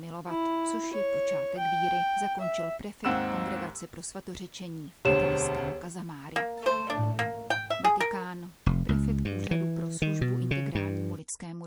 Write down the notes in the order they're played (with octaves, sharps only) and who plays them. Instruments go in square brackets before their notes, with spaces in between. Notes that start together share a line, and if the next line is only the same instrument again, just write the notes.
[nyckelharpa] E4
C#5
G5
E5
[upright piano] D#2 G#2 C4 F#5 E6 E7
[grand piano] E1 D2 C4 [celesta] G4 C#5 E7
[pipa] A#3
C5
D4
A#3
G5
E5
G#4
A#4
[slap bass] F1
C#2
G2
E3
D#3
B2
C#3
G2